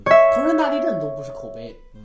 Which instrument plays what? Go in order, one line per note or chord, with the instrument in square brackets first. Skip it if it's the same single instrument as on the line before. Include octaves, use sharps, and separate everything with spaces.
[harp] C#5 E5